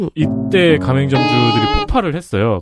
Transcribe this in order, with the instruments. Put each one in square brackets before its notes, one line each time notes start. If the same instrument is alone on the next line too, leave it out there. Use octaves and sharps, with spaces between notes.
[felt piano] A1 C3
F#2 C#4
[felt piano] D3 D#4 D5 [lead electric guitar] G#4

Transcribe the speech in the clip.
이때 가맹점주들이 폭발을 했어요.